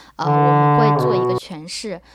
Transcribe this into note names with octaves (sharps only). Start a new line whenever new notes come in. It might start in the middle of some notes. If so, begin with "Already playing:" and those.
D3
B2